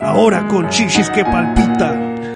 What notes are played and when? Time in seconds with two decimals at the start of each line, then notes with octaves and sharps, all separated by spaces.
0.01 G#3 E5
0.33 G#3
0.64 F#2
0.95 D#4 F#5
1.25 A#2 G#5
1.57 A#2 F#5
1.88 A#3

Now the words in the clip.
Ahora con chichis que palpitan.